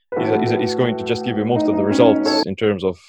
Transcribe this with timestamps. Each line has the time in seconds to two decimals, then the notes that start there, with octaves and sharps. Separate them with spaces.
0.12 B4
0.16 A2 E3 F#4 A4
1.56 D#4
1.73 D#4
1.91 C#4
2.08 D#4
2.25 A4 C#5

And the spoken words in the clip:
is, is, is, going to just give you most of the results in terms of